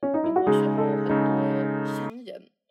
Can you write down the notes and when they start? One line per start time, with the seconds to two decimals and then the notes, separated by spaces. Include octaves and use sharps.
0.03 C#4
0.14 D#4
0.24 E4
0.36 F#4
0.46 C#3 G#3 D#4 G#4
0.78 A4
1.09 C#3 G#3 D#4